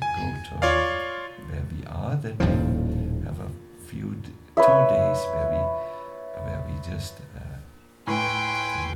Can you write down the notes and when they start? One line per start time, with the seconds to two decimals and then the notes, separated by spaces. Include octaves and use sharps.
0.02 G#5
0.62 F4 C#5 D5 F5
2.40 D#1 D#2 A2 F3
4.57 B4 C#5 E5
8.07 A2 B4 G5 G#5 C6